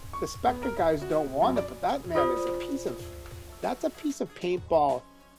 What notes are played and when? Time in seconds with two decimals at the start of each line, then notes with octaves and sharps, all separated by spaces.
0.13 C#6
0.46 B3
0.63 A#4
0.77 E4
1.02 F#4
1.27 C3
1.42 F#2
1.56 D5
2.15 F4 A4 C5 D5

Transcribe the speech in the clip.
the Spectra guys don't want it. But that man is a piece of that's a piece of paintball